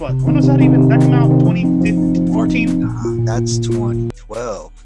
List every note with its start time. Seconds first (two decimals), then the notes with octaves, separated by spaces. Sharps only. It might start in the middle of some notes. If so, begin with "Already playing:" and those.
0.09 C3
0.27 D#3 C4 D#4
0.43 C3
0.60 D#3 C4 D#4
0.78 C3
0.95 D#3 C4 D#4
1.12 C3
1.29 D#3 C4 D#4
1.46 F3
1.64 C4 D#4
1.81 F3
1.97 D#4
2.03 C4
2.16 F3
2.32 C4 D#4
2.50 F3
2.67 C4 D#4
2.84 A#2
3.01 A#3 F4
3.18 A#2
3.35 A#3 F4
3.52 A#2
3.70 A#3 F4
3.87 A#2